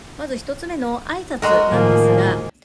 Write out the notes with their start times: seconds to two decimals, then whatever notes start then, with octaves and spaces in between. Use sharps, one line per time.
1.42 G#3 F#4 A4 A#4 D#5
1.72 A2 D#3 F3 A#3 G#5